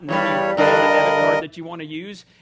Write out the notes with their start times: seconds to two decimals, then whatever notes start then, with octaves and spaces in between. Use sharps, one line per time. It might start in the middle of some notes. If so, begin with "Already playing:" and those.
0.09 E2 G2 G3 C#5
0.57 G2 D3 D4 A#4 D#5